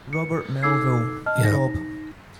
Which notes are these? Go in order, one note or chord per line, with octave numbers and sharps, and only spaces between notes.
C#7
D#4 A4 D6 E6 G#6 C7
D#5 A5 F6
D#4 A#6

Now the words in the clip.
Robert Melville, Yeah. Bob,